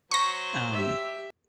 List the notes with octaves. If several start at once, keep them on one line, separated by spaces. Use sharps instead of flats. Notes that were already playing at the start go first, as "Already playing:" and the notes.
F#3 C5 C#6 A#6
G4 E5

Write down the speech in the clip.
Yeah. Um,